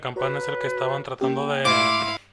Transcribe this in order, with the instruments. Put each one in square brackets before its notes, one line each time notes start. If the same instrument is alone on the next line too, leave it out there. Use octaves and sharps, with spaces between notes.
[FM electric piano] F#4 C#5 A#5 [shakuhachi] B4
[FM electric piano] A#3 C#4 G4 [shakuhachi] G5
[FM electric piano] G#2 A3 [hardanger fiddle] E4 F5 [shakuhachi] C6 [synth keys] D6